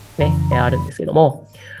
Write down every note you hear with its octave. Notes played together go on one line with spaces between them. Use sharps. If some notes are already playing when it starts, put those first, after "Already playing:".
F2 C#3 E3 A#5
B5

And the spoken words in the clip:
ね、あるんですけども、